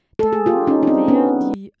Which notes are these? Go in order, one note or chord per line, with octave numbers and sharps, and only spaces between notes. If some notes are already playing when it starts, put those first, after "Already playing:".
A4
G#4
F4 G4
C#4 D#4
D#4
C4 D4
B3 C#4